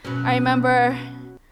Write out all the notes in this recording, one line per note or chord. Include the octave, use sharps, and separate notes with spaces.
B2 F#3 C#4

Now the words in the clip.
I remember